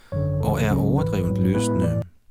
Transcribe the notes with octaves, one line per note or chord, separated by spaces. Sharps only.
G#1 F#2 D3 C#5
D2 C#3 E3 A4
C#2 C#3 F#3 C#4
G#1 G#2 E3 B4
A1 G#2 F#3
A2 G#3 B3 E4 B4
A2 E3 D5